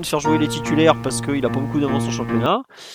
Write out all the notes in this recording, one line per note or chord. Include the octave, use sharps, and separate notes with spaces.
A#2 A#4 A#5
A#2
A#2
A#2
A#2
A#2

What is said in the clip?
de faire jouer les titulaires parce qu'il a pas beaucoup d'avance en championnat,